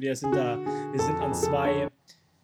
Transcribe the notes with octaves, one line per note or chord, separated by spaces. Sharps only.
G#4
D3 F#4
D3 G#4
F2 A4
G#4
F2
A4
D3 C#5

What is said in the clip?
Wir sind da, wir sind an zwei,